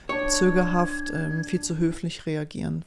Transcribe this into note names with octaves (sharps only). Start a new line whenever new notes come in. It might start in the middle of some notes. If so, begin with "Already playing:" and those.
D4 C#5 G5 G#6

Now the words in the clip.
zögerhaft, ähm, viel zu höflich reagieren.